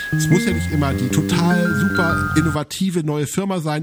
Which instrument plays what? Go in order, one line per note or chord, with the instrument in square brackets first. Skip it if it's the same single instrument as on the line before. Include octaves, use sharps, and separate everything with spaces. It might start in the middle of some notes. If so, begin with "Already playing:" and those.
Already playing: [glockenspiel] G#6
[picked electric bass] D#3
[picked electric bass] A#3 [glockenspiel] C7
[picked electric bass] F2
F2
G2
G2
F3
[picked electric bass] G#3 [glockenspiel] G6
[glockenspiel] F6
[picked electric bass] G2
[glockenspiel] G6
[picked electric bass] G2 [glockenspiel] F6
[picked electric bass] F1 [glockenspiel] D#6
[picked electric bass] F1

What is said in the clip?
es muss ja nicht immer die total super innovative neue Firma sein.